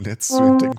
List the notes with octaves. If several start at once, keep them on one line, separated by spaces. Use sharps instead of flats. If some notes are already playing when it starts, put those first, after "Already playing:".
C4